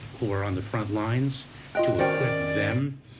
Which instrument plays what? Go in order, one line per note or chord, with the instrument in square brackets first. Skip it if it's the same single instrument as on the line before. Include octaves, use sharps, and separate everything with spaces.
[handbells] F4 D#5 F#6 [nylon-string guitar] G5
[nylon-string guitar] D#3 C#4 [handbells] F#4 C5 G5 [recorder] D5